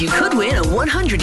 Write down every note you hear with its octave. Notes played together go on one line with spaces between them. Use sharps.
F3 B3 F6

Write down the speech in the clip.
you could win a 100